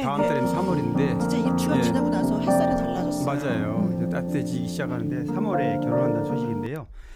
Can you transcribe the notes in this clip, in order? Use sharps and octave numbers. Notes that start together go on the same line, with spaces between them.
A#3 A#4 D5
F2
D3
F2
A#3
F2
A#3
D4
C3
F2 D5 G5
A#3
D4
D4
F2
F3
F2
D4
F2
D4
D3
A#3
D3 C5 F5
D4
A#4 D5
D3
A#3